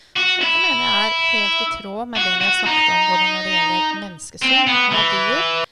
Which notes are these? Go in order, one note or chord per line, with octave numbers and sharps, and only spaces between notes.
F#4
E4
F#4
F#4
D#4
C4
B3
E3